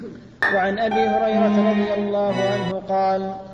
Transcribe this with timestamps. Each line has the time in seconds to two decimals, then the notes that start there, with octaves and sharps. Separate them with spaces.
0.42 A6
0.91 G5
1.30 G#3 D#4 F4
2.27 B2 F#4 B5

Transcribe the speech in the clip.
وعن أبي هريرة رضي الله عنه قال